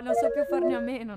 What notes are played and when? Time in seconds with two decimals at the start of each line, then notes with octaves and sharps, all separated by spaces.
0.08 A#4 D5 E5
0.16 F5
0.22 D5 E5
0.29 C#5
0.35 D5
0.49 F4 D5
0.62 D5 E5
0.69 C#5